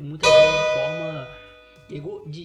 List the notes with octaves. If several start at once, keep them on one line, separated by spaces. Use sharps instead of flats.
B4 D#5